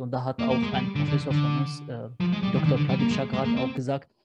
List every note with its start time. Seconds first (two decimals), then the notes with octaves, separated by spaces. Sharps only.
0.39 A#3
0.51 A#3
0.63 G#3
0.73 G3
0.96 D3
1.08 D3
1.31 D3
2.21 F3
2.32 G#3
2.43 G3
2.54 D#3
2.65 D3
2.77 D3
2.89 G3
2.99 A#3
3.11 G#3
3.33 G#3
3.45 A#3
3.57 C4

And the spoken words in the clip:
und da hat auch ein Professor von uns, äh, Dr. Pradip Chagrat, auch gesagt,